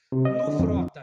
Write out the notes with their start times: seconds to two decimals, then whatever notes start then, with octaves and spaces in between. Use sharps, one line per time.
0.12 C3
0.25 D#5
0.47 D3
0.59 F2